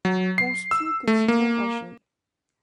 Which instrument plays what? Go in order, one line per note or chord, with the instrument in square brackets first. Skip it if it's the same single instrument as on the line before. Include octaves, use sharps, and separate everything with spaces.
[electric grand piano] F#3
C7
E6
A3
A#3